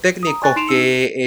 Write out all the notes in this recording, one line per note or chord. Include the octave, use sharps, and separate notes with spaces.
A#5 D#6
D5 G#5 C#6 F#6 A6
D#4 C6 C7 D7 E7 F7
D4 D#4 E6 C#7
G4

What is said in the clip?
técnico que